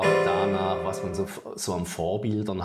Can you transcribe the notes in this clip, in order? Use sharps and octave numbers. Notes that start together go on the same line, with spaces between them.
G#2 C3 E3 G3 F4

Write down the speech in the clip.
auch danach, was man so, so an Vorbildern